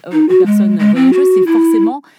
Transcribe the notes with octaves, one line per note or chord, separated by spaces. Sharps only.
D#4
F#4
G#3
G#3
C4
F#4
E4